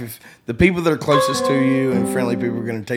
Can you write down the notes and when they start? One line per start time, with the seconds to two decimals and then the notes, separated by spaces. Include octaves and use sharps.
1.12 C5 C6 C#6
1.34 B3
1.92 G3 C4